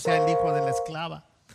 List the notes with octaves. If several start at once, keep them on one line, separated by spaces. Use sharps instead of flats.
A#4 C5 F5 C#6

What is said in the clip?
sea, el hijo de la esclava.